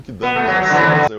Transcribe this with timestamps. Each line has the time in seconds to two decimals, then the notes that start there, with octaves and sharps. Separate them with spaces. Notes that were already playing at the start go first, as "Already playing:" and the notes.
0.23 B3
0.36 A3
0.48 F#3
0.62 F#3
0.70 D3
0.74 E3
0.81 B2
0.87 D3